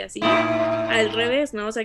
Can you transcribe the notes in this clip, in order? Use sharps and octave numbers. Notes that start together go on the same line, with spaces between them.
A2 D#4 E4